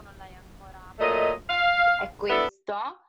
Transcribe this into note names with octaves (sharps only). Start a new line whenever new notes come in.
A#2 F#3 A3 D#5
F5
B3 D4 E4 A4